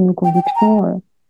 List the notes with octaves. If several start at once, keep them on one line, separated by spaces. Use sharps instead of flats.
G5
G5
G#5
A#5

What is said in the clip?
nos convictions, euh,